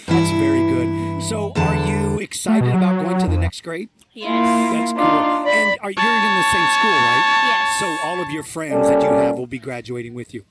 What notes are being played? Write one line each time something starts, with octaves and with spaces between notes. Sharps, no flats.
G2 E3 E4
E2 D3 A5
A3
B2
F#3
F2
A#3 E4 F4
D4 D#4 F4
D5 B5
C#5 A5
A#2 G3 C#4 A4 D5